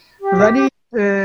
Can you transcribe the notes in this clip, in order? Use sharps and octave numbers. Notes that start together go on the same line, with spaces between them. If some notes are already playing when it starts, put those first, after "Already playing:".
G4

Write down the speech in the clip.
ولی